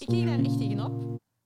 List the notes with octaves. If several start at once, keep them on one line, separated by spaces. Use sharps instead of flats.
A#2
C#3